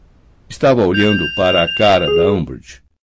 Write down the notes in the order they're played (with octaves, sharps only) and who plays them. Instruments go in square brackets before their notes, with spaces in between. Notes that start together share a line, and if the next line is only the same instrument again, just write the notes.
[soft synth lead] G6 [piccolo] F7
[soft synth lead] G#4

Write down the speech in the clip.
Estava olhando para a cara da Umbridge.